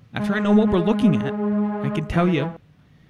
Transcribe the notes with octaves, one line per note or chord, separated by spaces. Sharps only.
G#3
E3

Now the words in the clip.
after I know what we're looking at, I can tell you